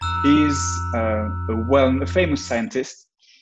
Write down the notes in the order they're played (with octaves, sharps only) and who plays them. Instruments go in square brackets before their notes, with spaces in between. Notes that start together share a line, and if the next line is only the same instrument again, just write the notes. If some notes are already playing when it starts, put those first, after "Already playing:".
[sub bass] F2 [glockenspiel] A#5 E6 F#6